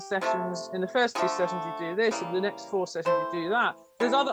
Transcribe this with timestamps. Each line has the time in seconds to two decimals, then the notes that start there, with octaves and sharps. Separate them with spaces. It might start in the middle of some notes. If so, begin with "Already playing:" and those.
Already playing: G4
0.21 C3 F3 A3
1.15 D3 F3 A3 G#4
2.11 C#3 E3 G3 A#3
3.05 E3 A3 C5
4.00 E3 G3 A#3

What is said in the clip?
sessions. In the first two sessions, you do this, and the next four sessions, you do that. There's other